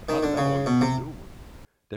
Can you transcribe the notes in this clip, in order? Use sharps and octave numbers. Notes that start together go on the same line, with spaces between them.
D#3
D3
C#3
B2
C3